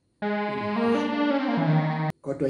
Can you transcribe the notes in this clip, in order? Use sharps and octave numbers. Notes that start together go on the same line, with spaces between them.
G#3
G#3
A#3
D4
D4
C#4
C4
A#3
E3
D#3